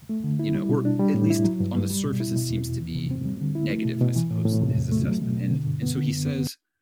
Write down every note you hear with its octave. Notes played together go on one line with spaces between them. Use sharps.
A3
D3
E4
G3
B2
D4
G3
A2
E4
F#3
G2
G2
G3
B2
E4
B2
E2
E2
E3
C3
C4
G3
D3
E4
A3
B2
B2
E3
A2
A2
C3
E2
A3
F#3
B2
B2
D3
G2
B3
D3
F#2
B3